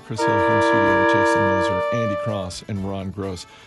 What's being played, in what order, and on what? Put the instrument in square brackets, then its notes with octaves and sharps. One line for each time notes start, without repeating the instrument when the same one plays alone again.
[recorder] E4 [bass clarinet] A#4 [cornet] D5